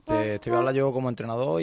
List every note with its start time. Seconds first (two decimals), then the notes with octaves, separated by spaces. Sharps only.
0.09 D#4
0.50 F4